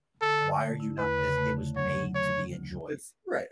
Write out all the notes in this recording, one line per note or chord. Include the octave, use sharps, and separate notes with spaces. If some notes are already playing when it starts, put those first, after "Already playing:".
D3 A4
D3
A3
E4
E2 B4
C#3
A3
D3
F#3 C#5
F#3
A3 C#5
E3
D2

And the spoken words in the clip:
Why are you not? This, it was made to be enjoyed." It's right.